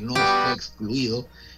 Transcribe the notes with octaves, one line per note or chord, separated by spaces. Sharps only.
G3 B3 F#4 G4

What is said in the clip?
no fue excluido